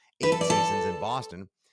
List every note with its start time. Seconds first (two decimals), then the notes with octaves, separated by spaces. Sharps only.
0.23 B4
0.32 A4
0.41 D5
0.50 A4